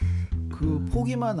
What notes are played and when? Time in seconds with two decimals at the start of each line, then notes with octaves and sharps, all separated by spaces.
0.01 F2
0.32 E2
0.63 F2
0.93 C3